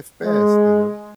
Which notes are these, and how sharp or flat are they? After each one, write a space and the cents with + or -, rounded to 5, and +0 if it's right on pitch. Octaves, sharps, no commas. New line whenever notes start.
G#3 +5